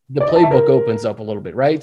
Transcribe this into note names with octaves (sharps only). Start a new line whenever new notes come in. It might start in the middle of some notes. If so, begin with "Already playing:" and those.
D5
D#5
A5
E5
A#4